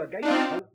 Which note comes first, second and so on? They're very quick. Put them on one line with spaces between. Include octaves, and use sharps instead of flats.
D4 D#4 F4 C4